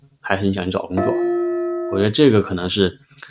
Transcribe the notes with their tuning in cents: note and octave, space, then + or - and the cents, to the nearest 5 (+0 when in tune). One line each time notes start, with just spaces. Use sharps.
F4 +0 E5 -35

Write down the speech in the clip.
还是你想去找工作？我觉得这个可能是